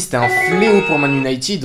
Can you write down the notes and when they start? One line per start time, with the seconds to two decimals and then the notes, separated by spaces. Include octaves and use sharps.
0.22 F#4 B6
0.37 F#4
0.41 C#7
0.51 G#4
0.62 E7
0.67 A#4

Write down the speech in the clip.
C'était un fléau pour Man United.